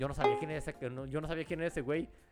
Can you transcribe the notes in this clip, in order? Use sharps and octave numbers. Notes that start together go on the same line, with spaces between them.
C4 G#4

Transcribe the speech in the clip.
yo no sabía quién era ese, que no- yo no sabía quién era ese güey.